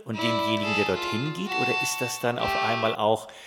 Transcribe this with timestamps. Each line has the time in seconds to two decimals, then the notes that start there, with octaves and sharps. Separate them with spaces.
0.15 E4 D5
0.62 G#4 A4
0.94 F4
1.46 F#4 A5
2.38 A3 G4